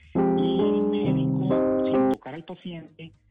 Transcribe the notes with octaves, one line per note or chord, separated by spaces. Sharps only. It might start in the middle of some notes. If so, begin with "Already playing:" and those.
F3 G#3 C4 G4
G#3 D4 G#4
C3 D#3 G3 C4
C4 D#4 G4 C5 D#5
G#3 C4 G4